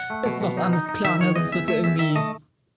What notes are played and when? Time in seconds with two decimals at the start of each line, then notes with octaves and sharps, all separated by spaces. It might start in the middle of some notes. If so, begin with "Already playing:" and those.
Already playing: F#5
0.10 A3
0.26 B2
0.41 B2
0.57 D#4
0.73 D#4
0.89 D#4
1.05 D#3 E5
1.21 D#3 C#5
1.36 E2 D#5
1.52 E2 E5
1.68 A3 E5
1.84 E2 E5
1.99 D#3 E5
2.15 A3 D#5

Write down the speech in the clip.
ist was an, ist klar, ne? Sonst wird es ja irgendwie